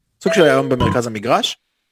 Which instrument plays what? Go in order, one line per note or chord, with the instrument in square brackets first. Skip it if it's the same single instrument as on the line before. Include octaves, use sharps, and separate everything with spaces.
[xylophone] E5
A#4
[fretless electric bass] G2 D3 E3 [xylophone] B5 C6